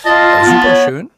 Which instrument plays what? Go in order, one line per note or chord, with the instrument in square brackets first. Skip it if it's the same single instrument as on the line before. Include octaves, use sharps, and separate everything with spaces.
[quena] F4 [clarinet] D#5 [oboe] A5
[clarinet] B3
[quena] C#5